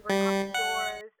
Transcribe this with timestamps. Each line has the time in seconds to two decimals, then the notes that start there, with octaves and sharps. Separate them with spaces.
0.09 G3
0.54 F#5